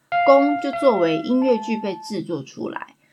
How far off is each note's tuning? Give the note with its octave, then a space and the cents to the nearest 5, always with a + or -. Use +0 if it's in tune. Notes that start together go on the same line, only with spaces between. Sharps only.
F5 +0
F5 -45
A5 -15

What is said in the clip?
宫就作为音乐剧被制作出来，